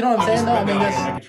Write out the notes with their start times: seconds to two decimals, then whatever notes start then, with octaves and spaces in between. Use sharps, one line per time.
0.20 G1 B5
0.35 G2 D3
0.50 G1
0.65 G2 D3
0.80 F#1 A5
0.96 B2 F#3 C#4 A5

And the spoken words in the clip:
know what I'm, I'm saying, just, though? but I mean, no, I, I get